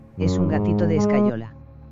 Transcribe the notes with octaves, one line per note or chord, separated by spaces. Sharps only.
F#2
G#2
G#3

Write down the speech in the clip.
es un gatito de escayola.